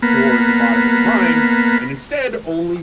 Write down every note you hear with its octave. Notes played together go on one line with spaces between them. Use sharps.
A#3 B3